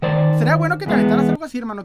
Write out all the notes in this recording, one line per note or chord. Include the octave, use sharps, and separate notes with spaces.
D#3 C5 D5
E2 E3 G#3 B3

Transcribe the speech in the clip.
Sería bueno que te aventaras algo así, hermano.